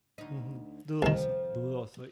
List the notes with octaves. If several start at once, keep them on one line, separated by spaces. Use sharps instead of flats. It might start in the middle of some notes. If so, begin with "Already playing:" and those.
D2 D#4
C2 F2 D#3 F3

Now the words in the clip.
Dudoso. Dudoso.